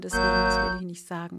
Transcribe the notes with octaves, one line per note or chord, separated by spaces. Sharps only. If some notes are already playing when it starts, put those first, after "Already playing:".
G#1 F#3 A#3 G6